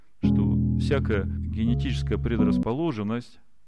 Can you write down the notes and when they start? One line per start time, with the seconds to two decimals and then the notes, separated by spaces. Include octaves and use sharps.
0.23 E1 E2 B2 G#3 C#4
1.67 C#2 C#3
2.39 F#3 B3